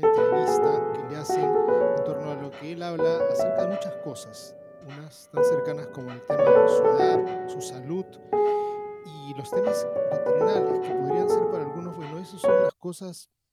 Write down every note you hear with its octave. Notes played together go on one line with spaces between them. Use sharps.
A4
B4
F#4
G#4
A4
F#4
G#4
A4
B4
C#5
B4
C#5
E5
D5
B4
D5
C#5
B4
A4
B4
A4
F#4
F#4
G#4
B4
D5
C#5
D5
B4
A4
F#4
F#4
F#4
G#4
G#4
A4
C#5
B4